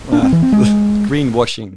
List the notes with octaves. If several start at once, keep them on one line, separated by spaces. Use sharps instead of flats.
D4
C4
E3
C4
G#3